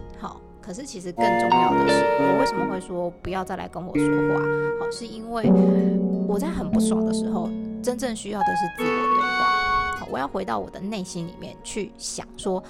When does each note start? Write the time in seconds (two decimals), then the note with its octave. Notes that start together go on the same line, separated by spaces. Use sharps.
1.18 A#2 D5 F5 A#5
1.52 B2 F4 F#5 A#5
1.69 C#2 A#4
1.88 A4 D5
2.18 C#3
2.56 G#1
3.95 D3 A#4
5.44 F#3 G3 A3 B3 G#4
6.73 A3
8.41 G#5
8.79 B3 A4 C#6
9.20 F#5